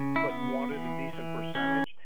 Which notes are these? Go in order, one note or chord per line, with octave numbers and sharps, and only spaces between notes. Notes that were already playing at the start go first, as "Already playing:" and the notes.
Already playing: C#3
E4
B3
E3
E3
E3 C#4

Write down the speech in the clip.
but wanted a decent percentage.